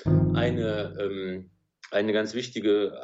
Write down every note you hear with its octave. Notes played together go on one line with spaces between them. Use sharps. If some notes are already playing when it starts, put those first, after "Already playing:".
G1 C3 D#3 F3